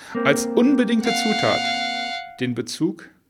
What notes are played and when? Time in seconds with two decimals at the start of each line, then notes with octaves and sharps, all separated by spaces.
0.15 A#3 C4
1.03 F5 F#5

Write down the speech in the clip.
als unbedingte Zutat den Bezug